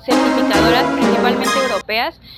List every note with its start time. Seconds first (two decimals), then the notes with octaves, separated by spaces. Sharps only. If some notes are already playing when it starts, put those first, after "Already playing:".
0.11 C4 C#4 D#4 C5
0.53 D#2 C#4 E4 B4 F5
1.02 G3 G#3 A#3
1.44 C6 D#6 G#6 A#6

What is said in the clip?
certificadoras, principalmente europeas,